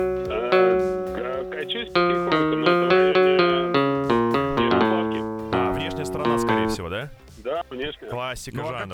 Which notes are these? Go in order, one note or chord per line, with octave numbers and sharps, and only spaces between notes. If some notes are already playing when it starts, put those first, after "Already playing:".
Already playing: F#3
F#3
F3
D#3
F3
F#3
F#3
F3
C#3
A#2
C#3
A#2
F#2
A2
F#2
A#2
A2